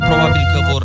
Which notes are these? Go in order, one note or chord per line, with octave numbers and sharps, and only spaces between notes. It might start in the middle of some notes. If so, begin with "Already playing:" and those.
Already playing: E3 A#3 F5
E3